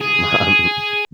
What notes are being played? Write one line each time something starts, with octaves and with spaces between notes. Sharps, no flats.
G#4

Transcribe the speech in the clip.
my